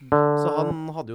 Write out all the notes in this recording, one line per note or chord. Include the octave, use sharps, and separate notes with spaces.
D3